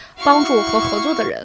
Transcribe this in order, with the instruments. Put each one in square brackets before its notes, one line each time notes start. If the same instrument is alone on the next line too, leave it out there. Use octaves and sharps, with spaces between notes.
[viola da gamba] E4 F#4 [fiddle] F5 C#6